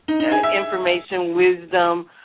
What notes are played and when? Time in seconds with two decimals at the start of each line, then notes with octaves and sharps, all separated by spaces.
0.08 D#4
0.20 D#4
0.32 G#4
0.43 E5